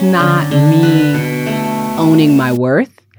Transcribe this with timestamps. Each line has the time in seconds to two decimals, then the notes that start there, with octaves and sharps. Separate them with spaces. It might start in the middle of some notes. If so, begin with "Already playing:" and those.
Already playing: F#3 C#4
0.19 D3
0.51 D3
0.83 B4
1.14 B2
1.46 A3